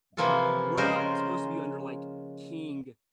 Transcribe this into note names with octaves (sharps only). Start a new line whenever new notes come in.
C3 E3 F3 A#3 F4 A4
C#3 G#3 F4 A#4 C5